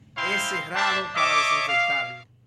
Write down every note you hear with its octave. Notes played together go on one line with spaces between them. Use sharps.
G#3 E4 C5 F5 G5 C6
A#3 D4 C5 E5 A5
C#5 D#5 E5 A5 D6
F5